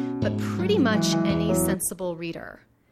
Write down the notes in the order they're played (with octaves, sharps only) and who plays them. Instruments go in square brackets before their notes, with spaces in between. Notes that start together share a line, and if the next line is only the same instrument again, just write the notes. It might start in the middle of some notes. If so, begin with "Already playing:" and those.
Already playing: [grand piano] B2 [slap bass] C#4
[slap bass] G#2
F#3
[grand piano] E3 [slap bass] G#3
[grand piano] E3
[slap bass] E2
[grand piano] F#3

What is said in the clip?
but pretty much any sensible reader